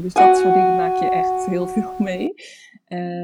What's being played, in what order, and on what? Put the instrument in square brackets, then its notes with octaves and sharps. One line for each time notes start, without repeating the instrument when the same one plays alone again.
[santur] F#4 F#5 G#5